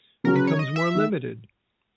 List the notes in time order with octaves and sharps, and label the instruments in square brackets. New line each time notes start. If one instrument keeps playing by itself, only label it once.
[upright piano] C#3 F#3 C#4 F#4 [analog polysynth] A#4
[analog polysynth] B4
C#5
D#5
E5
[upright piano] D#3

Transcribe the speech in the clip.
becomes more limited.